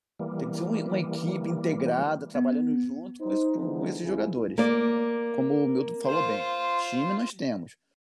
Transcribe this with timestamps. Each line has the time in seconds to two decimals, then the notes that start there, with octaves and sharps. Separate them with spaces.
0.19 E3 G3 A#3
2.35 B3
3.21 D#4 C5
3.62 D3 E3 F3 G#3 B3 D#4
4.03 C2 C3 E4 F4 G#4
4.58 A#3 D5
6.06 F4 C5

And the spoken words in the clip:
Tem que ser uma, equipe integrada, trabalhando junto com, esse, com, com esses jogadores. Como o Milton falou bem, time nós temos,